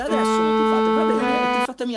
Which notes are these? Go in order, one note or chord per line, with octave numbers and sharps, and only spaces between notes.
A3
B3